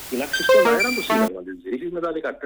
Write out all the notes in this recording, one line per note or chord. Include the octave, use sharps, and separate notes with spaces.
G6
C5
A#3
D7
A3